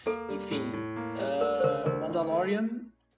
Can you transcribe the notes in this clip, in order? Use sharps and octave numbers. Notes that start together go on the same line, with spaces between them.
A#3 A4
G3
A2
A2
A#3
G3
A3 A#4
C5
D3 A#4
D2 A#4
D#4
A3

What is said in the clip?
Enfim, uh, Mandalorian